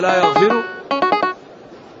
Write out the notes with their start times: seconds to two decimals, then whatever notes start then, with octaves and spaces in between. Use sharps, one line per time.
0.09 F4
0.23 G#4
0.36 G#4
0.50 F#4
0.91 C#4
1.02 F#4
1.12 G#4
1.23 F#4